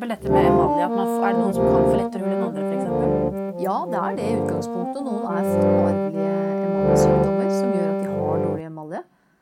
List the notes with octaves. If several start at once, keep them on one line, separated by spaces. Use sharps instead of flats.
D2 C3 F3
D4
F4
D4
A#3
F3
G3
D2 C3 F3 A#3
A#3
G3
A#3
G3
C4
D2 D3 F3 A#3
G3
A#3
G3
F3
G3
G3
F3
G3
G2 D3 F3 A#3
C4
C4
A#3
G3
G2 F3
G3
D2 D3 F3
G2 D3 F3
G3